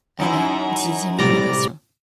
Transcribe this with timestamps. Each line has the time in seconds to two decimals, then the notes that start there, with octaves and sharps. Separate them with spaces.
0.19 F#2 D#4 E4
1.19 A2 C3 G3 D5 A#5